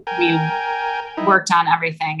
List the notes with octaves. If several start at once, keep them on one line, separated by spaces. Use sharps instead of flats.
A#4 G5 G#5
D#4 E4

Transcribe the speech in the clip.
we worked on everything.